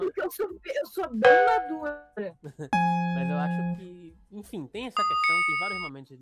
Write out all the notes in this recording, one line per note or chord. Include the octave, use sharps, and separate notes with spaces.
B4 F#5
F3 G#5
D#6
C#7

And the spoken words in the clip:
Porque eu sou, eu sou bem madura. Mas eu acho que, enfim, tem essa questão, tem vários momentos,